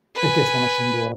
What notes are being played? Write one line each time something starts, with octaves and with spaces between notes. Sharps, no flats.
B4 G#5